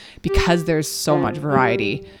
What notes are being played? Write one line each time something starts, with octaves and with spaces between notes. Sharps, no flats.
G4
F3
G3